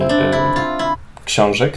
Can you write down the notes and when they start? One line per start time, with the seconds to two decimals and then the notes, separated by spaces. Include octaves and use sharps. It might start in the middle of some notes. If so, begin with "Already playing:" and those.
Already playing: C4 E4
0.09 D4
0.32 E4
0.56 F4
0.79 E4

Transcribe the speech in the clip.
e, książek,